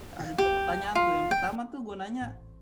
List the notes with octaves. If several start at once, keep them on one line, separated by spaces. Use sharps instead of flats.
G4
F4
G5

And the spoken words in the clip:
ada dua pertanyaan tuh. Yang pertama tuh gue nanya